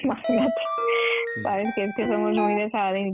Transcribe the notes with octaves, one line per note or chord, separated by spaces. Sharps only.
E5
D6
A#4
A#6
G5
F4
G#5